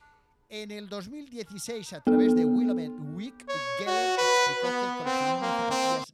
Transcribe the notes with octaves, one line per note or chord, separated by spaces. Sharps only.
B3 A4
C#5
F#4
B4
B3
C4
A#3
C4